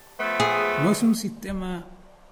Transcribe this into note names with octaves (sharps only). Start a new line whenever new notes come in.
F3 A3 B3
G#4